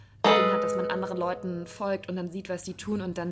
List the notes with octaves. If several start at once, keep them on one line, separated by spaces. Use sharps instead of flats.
G#3 A4 B4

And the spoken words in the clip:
Ding hat, dass man anderen Leuten folgt und dann sieht, was die tun und dann